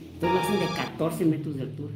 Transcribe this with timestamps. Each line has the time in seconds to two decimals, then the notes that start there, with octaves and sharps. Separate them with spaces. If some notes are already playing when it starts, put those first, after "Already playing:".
0.23 F#1 F4 F#4 A#4 G#5 A#5 D6